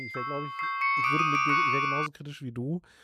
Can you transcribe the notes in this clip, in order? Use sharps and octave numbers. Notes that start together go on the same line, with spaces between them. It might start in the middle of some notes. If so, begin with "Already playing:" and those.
Already playing: C7
C#6 E6 G6
C#6 E6 G6 C7
C#6 C#7
D6 D#6 F#6 D7
D#6 D#7
D6 D7
C#6 D#6 F#6 C#7